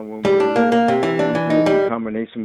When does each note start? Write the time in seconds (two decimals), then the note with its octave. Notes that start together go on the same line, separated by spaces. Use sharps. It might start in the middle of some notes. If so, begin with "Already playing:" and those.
0.25 G3
0.40 D4
0.56 A#3
0.72 A#3
0.88 C3
1.03 E3
1.19 D4
1.35 E3
1.50 D#4
1.66 G3